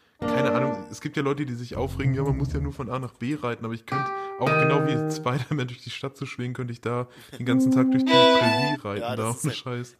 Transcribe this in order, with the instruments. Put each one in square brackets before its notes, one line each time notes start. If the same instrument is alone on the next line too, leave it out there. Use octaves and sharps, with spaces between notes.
[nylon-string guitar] A#3 [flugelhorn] D4
[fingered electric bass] F1
C3
D3
C2
D#2
[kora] G4
D#3
[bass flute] C4
[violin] E4 B4
[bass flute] B3 [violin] A5